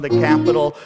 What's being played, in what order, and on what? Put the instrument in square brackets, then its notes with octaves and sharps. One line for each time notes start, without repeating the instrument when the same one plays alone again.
[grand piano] A#2 F3 A#3 C#4 [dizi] F4
[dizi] D#4
F4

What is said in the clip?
the capital